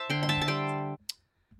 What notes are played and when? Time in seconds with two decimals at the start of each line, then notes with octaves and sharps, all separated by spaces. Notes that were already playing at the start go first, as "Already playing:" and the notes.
Already playing: C5 E5 A5
0.10 D3 G5 C6
0.23 C6
0.29 E5 A5
0.41 A5
0.48 G3 G5 C6